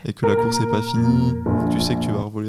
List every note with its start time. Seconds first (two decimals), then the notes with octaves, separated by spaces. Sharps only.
0.23 A#4
0.37 A#2
0.96 F2 A#2
1.46 A#1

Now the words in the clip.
et que la course n'est pas finie et que tu sais que tu vas revoler